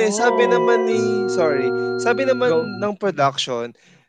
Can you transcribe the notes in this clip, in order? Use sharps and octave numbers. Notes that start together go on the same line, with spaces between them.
A#3 F4 F#4 C5 E5 B5
A#2 B3 F6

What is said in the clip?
eh, sabi naman ni, sorry, sabi naman Go. ng production,